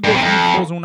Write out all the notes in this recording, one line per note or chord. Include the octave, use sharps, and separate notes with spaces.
G2
A2
C3
F2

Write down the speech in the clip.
گفتی فزون